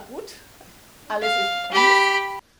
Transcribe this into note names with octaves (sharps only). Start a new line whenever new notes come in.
F5
G4 B5